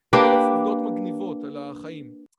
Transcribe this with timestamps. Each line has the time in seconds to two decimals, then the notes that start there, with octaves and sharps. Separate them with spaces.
0.13 A#3 D4 G4 B4